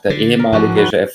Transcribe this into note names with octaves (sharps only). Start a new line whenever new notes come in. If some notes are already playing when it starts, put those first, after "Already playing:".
D3
A#4
G#2 E3 F3 D4 F#4
D#3 F#3 B4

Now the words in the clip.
der ehemalige Chef